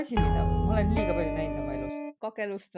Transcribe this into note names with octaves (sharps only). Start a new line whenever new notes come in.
G1 E2 G#4
D4 D#5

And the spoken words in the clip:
asi, mida ma olen liiga palju näinud oma elus. kakelust